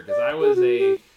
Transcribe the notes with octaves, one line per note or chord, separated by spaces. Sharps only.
D5
G#4
F#4
G4